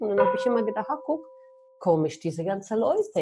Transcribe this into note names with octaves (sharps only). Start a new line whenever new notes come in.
C5 B5